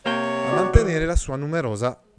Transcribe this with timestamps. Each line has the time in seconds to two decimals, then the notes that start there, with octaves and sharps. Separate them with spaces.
0.06 C3 A#3 C#5 G5
0.51 F#4 D5
0.73 E3